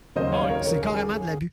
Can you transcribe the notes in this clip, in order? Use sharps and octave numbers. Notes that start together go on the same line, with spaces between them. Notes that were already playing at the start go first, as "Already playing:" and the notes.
D#2 C#3 F#3 A#3 C5 D#5
C#5 F5
A#4 C#5
A#4 C#5
G#4
G#4
G#4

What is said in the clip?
Ah oui. C'est carrément de l'abus.